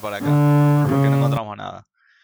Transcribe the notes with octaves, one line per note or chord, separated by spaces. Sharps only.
D3
C#3